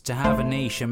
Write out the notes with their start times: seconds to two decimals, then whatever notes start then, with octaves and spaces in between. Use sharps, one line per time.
0.24 G#1 A3 C5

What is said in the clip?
to have a niche and